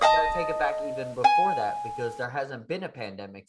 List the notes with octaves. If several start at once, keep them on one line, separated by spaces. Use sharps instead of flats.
D#5 A5 A#5 D#6
G#5